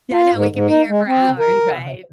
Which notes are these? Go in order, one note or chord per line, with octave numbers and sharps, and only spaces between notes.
F4
G#2
G#2
D#4
G#3
C4
A#4